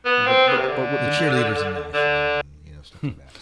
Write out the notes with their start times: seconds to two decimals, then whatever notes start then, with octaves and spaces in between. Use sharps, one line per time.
0.05 B3
0.26 C4
0.47 B3
0.58 C3
0.68 D3
1.93 D3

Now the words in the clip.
uh, but but but what The cheerleaders in Nashville and you know stuff like that.